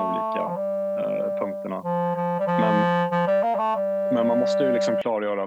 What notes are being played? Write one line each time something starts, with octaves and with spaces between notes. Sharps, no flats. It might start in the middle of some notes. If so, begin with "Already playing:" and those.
Already playing: A3
F3
G3
F3
F3
G3
F3
F3
G3
A#3
G3
A3
G3